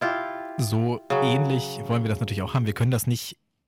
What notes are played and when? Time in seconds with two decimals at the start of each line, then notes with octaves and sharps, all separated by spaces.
0.01 E4 F4 G4
1.10 C#3 F#3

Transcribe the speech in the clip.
so ähnlich wollen wir das natürlich auch haben. Wir können das nicht